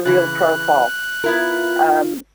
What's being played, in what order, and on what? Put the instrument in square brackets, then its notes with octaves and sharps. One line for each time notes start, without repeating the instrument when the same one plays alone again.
[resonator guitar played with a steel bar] C#3 E3 [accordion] F#6
[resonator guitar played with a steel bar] B3 E4 A#4 [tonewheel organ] F4